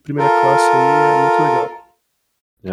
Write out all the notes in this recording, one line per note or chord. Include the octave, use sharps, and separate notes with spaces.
F4 A4 A#4